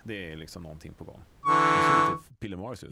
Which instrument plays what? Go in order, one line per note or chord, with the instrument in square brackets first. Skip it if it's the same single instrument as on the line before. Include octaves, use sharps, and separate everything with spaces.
[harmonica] D3 E3 C#6